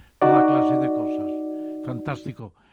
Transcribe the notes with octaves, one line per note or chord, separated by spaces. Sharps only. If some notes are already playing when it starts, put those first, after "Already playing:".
D#4 F#4 D5